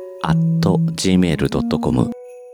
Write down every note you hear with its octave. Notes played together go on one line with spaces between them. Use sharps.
E3
F#3
G#3
A#3